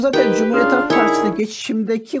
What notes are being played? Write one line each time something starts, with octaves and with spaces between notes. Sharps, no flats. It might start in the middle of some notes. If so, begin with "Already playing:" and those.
D#3 G4 B4 G5
C#3 D4 F4
D#3 E4 G#4 C#5